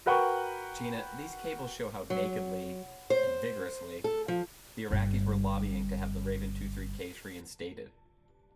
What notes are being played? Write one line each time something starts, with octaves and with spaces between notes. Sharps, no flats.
F#4 A#4 B4 F#5 G5 C#6
F#3
C5
A4
F3
G1 G2